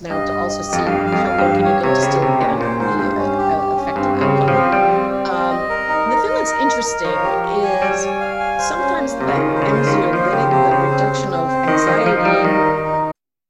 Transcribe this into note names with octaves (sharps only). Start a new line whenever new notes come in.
G2 D#5
D#5
D#5
G4
F2
G2 F5
F5
F2
F5
G2
G4
C#5
C3 C#5
C#3 G4
C3 G4
A#2 C#4
A#2 C5
G#2 C5
G2 C5
C#4
G4
G4
C#4
G2 C4
C4
C#3
G4
F3
C4
G3 G4
C4
C4
C4
D#5
A#4
D#4
D#4
D#5
A#4
A#4
A#4
F3 C#5
G4
G4
G#5
G3 C#5
G#5
F5
G#5
C5
C#4
A#3
C3 F4
C#3
D#3 C#4
C5
C#3
F4
D#3
A#3
F3 C5
C#3 G4
C3 C5
C#3 C5
C4
C4
C4
C5
D#3 D#5
F3 D#4
F3 D#4
G3 D#4
D#3 D#5
D#4
D#4